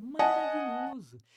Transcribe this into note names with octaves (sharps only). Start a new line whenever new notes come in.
D#5 F#5 G#5 A5 D#6